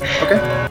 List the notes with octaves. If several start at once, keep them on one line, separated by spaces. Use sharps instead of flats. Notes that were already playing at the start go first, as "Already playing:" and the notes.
Already playing: C#2 D3 C#5
C#5
D5
B2
C#5